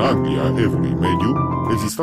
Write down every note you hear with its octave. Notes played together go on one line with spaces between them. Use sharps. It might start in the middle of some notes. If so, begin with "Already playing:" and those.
Already playing: C2 C3 F3 C6 D6
C3
F1
E3
E3 B5
D6
F1 D6
C6
C6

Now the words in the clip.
Anglia, evului mediu, exista